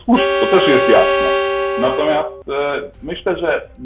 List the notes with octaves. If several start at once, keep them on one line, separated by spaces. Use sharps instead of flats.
C#4 G4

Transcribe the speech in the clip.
służb. To też jest jasne. Natomiast e, myślę, że